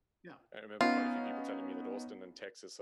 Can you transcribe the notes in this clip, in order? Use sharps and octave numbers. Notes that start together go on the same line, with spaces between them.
B3 C#4 D#4 F4